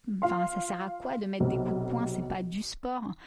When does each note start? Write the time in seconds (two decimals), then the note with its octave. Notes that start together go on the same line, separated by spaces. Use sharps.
0.22 F4 F5 C6
1.40 B1 C3